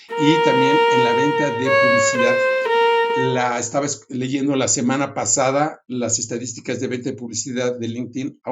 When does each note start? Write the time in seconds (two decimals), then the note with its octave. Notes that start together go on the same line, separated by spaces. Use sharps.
0.15 A#4
1.67 C#5
2.18 C5
2.69 A#4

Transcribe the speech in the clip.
y también en la venta de publicidad. La, estaba leyendo la semana pasada las estadísticas de venta de publicidad de LinkedIn ha